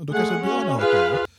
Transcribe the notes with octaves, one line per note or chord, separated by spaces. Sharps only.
G#3 A3 G#4 F#5
C#4 F#4
F4 G#4 B4 F5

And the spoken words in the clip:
Då kanske Björn har hört det här,